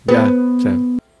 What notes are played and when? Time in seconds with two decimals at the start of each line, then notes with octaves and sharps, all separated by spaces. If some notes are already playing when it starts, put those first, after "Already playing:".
0.08 B3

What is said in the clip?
ya. O sea,